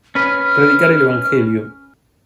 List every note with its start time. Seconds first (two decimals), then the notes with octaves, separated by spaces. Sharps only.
0.15 C#4 B4 F6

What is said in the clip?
predicar el Evangelio